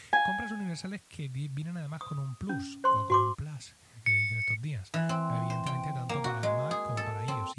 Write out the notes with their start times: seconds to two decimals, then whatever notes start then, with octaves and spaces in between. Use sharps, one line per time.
0.13 G#5
2.01 D#6
2.49 C#4
2.84 C5 C6
3.10 F#4 C6 D6
4.06 C#7
4.94 E3
5.09 C4
5.50 C5
5.66 G5
6.09 A#3
6.24 F#4
6.43 G#3
6.71 G#4
6.97 A4
7.28 C4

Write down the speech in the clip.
Compras universales que vienen además con un plus, o con un plus, que se dicen estos días. Evidentemente, tanto para el Mac como para iOS.